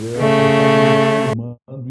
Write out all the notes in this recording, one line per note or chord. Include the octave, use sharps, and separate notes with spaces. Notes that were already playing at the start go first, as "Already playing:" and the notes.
C#3 A3